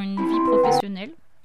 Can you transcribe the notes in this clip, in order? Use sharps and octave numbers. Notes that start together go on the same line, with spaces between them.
C4 E4 B5
C6
B4
D2 B3 A#4 F#5 G5 A#5